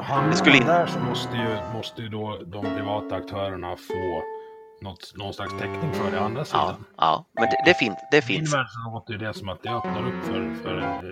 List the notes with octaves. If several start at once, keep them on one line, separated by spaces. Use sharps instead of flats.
C2 G#2 G3 A3 C4 F4 G#4
D#3 F#3 F#5 B5
E2 B2
D#5 A5
C#4 A4 A#4 E5
A4
G2 C#6
F3 G3 G#3
E5 G5
F#5 C6
F2 F#3
E3 A#3
A2 D#3
C#4 B4 F5 G5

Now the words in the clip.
Hamnar skulle... man där så måste ju, måste ju då de privata aktörerna få något, någon slags täckning för det andra sidan. Ja, ja men det, det, fin det finns. I min värld så låter det som att det öppnar upp för, för en,